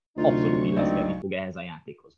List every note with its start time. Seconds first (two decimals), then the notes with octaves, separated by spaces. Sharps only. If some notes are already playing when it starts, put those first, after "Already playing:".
0.17 D2 C3 F#3 D#4 F4 C#6
0.76 C#2 C4 D#4 D5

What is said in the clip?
abszolút illeszkedni fog ehhez a játékhoz.